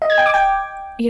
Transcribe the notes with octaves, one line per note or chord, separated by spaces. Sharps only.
D#5
G#6
G5
D6
G5